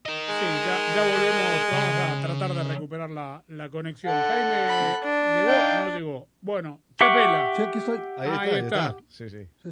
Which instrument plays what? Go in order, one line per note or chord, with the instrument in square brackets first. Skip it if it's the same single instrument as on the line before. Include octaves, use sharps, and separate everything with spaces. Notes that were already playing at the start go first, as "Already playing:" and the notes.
[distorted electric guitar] A#4 D#5
[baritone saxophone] G#3
[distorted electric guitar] C#3
[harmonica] A4 F#5
[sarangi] B5
D4
[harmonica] D#4 F5 G5
[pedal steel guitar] G4 E5 F#5 C#6 D6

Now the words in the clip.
Sí, ya, ya volvemos, vamos a tratar de recuperar la, la conexión. Jaime, ¿llegó? No llegó. Bueno, Chapela. Sí, aquí estoy. Ahí, está, Sí, sí.